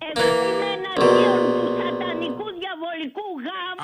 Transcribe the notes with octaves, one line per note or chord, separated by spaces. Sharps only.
E3 A#3
A#1 B2